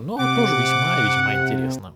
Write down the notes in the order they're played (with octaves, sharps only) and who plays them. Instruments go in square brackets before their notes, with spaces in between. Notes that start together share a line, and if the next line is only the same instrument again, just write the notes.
[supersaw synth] C3 [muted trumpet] F#5 [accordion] D6